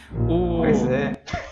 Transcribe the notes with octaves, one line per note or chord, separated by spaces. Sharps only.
A#1 D#2 A#2
C3 D#3 G#3 A#3 B3